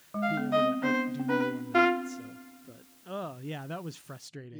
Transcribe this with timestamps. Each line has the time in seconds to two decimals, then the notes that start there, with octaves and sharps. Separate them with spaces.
0.14 G#3
0.22 F5
0.37 B3
0.52 D#5
0.60 C4
0.82 B3 D4 C5
1.20 C4
1.29 B3 D4 B4
1.74 C4 F4